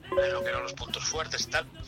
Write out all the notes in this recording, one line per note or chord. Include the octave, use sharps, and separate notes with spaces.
F#4
C#5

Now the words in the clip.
en lo que eran los puntos fuertes y tal.